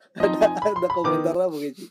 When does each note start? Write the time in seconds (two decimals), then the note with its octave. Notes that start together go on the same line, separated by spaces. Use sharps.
0.20 F3 C4 D#4 D#5
0.41 G#5
0.62 B5
0.76 C6
0.90 B5
1.04 D#3 B3 D#4 D6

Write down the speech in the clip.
ada ada komentar apa gitu, Ci?